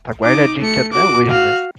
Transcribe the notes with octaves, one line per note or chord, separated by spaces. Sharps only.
D#4 D6
A3 C#7
F#4 D6
F#4 F5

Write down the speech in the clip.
Tá guardadinho aqui até hoje, velho.